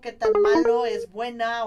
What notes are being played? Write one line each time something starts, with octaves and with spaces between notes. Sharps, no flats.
A4
G#4
G#4
E4
A#4